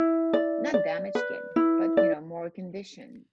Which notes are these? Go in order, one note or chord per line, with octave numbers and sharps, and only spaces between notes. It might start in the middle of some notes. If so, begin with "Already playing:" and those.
Already playing: E4
D5
D5
B4
E4
D5